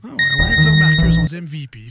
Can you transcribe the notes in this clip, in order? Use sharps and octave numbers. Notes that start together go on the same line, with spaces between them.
A#6
D#1
D#3
A#1 E3